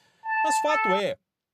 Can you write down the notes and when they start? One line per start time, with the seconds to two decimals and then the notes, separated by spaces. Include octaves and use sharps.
0.24 A5
0.66 A4